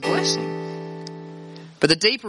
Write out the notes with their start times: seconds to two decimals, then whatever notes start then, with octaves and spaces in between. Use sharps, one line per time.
0.03 E3 A3 B3 D4 G4